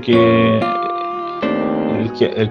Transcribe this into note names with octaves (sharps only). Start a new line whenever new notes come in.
F2 B3 C#4 C#5 C#6
F4 D6
D#2 A3 C4 D4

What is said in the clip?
que el que, el